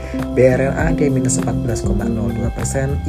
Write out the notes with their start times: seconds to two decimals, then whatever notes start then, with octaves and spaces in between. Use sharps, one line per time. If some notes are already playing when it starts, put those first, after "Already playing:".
0.14 C4
0.34 C3
0.52 F3
0.70 C2
0.90 C4
1.09 C3
1.28 F3
1.46 C2
1.65 F4
1.84 G3
2.03 A#3
2.22 A#2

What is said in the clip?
BRLA dia minus 14,02%,